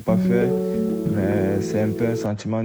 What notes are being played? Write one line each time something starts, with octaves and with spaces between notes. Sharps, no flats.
F#3
F#4
A4
A4
A3
E4
E3
F#4
A4
E4
A4
E4
A4